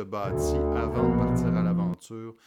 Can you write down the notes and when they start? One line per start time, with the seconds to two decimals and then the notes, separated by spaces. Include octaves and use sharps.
0.23 D2
0.91 A#1 B2 A#3
1.21 F3